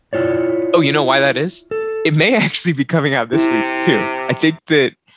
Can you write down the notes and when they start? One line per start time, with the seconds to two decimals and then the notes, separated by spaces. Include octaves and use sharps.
0.13 E4 F4 C#5 D5
1.71 A4
3.33 C3 E4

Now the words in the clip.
Oh, you know why that is? It may actually be coming out this week too. I think that